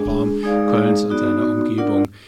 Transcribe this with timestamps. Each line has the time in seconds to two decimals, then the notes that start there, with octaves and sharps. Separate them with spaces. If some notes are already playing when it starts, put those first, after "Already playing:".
Already playing: G#3 D4 G#4
0.43 G#3 D#4 G#4 D5 F5
1.10 B3 D#4 F#4 D5
1.78 D4 F4 A#4 D5 F#5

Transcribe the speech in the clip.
Raum Kölns und seiner Umgebung